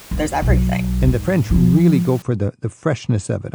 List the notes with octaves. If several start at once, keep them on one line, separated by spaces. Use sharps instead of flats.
D#2
B1
G#2
F3